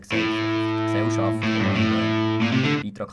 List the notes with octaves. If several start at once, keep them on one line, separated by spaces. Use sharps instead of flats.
A2
A2
G2
A2
A#2
C3
D3